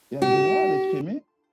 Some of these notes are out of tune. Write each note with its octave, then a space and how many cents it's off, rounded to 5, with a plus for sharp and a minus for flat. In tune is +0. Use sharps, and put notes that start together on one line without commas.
G4 -45